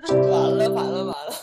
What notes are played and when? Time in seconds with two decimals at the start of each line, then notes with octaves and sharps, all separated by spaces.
0.09 C3 G3 C4 E4 G4